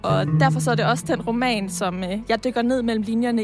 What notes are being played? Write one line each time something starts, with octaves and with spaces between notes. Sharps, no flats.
D3
D#3
F3